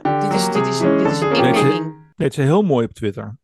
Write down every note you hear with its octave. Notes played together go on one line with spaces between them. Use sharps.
D3 G4
F#3 A#3
C3 G#4
E3 G#3 C#4
D3 A4
G#4
F3 A#3 C#4
G4
D#3 G#4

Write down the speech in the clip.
Dit, is, dit, is een, dit is een inmenging. Deed ze heel mooi op Twitter.